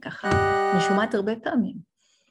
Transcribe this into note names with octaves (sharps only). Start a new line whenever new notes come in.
G3 G4 D#5 F#5 F#6